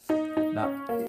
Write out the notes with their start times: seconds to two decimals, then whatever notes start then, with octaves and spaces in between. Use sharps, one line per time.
0.10 D#4
0.37 D#4
0.63 C#4
0.89 A#3